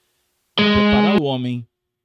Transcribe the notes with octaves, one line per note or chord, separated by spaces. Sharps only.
G#3